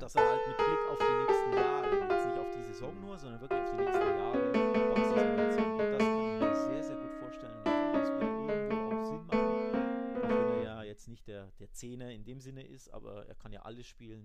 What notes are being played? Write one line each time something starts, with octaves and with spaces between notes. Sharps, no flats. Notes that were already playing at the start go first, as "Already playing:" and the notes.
A4 B4
G#4 A#4
G#4 A#4
G4 A4
G4
F#4 G#4
G#4
G4
F#4
F4 G4
F4 G4
G4
F#4
F4 G4
G#4
F4 G4
B3 C#4
A3 B3
A3 B3
A3 B3
B3
G#3 A#3
G#3 A#3
A3
G#3
A3
C#4 D#4
D4 E4
C#4 D#4
A3
G#3
A3
A3
A3 B3
A#3 C4
B3
A#3
A3 B3